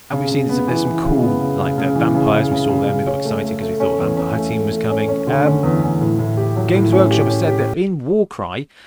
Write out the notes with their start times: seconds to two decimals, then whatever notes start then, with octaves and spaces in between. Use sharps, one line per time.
0.12 C#3
0.31 C#3
0.49 B3
0.68 E3
0.85 E3
1.04 C#3
1.22 B3
1.41 C#3
1.60 C#3
1.78 C#3
1.95 E3
2.15 C#3
2.33 C#3
2.52 C#3
2.69 C#3
2.88 C#3
3.07 C#4
3.25 A3
3.43 A3
3.61 A3
3.80 C#4
3.98 E2
4.17 C#4
4.35 A3
4.54 A3
4.72 A3
4.90 C#4
5.08 C#4
5.27 D3
5.46 C#4
5.63 E2
5.82 E2
6.01 A2
6.19 A2
6.37 G4
6.56 F#3
6.74 A2
6.92 C#4
7.11 G4
7.30 C#4
7.48 G4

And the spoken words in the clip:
and we've seen there's some cool like the vampires. We saw them. We got excited because we thought a vampire team was coming. Um, Games Workshop has said that in Warcry